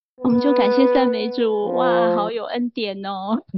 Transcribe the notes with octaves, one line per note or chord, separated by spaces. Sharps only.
B3
F3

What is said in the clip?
我们就感谢赞美主，哇，好有恩典哦！